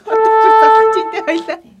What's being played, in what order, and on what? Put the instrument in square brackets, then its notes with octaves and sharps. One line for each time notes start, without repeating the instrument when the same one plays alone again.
[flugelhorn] A4